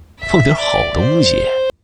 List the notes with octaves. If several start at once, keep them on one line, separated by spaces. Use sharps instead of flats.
E5
D5
C5